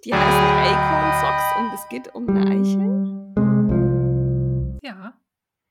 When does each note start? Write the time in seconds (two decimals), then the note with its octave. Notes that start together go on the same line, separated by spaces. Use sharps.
0.12 D2 F#3 G#4 D5 G5 B5
0.57 D#5
2.28 G3
3.37 C3 G#3
3.69 C2 F3